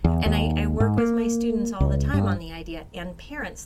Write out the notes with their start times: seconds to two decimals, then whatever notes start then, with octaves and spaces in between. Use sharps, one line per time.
0.04 E2
0.26 D#2
0.80 G#2
0.98 A#3
1.80 C#2
2.14 G2